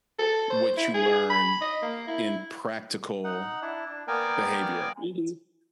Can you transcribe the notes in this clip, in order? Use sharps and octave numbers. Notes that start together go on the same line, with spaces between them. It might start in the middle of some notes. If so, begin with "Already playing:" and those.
A4
C5
E4
G#4
B5
D#5
A#3
E4
D#4 F#5
D4 E4
D4
A#3 B3 A#4 D5 G5 G#5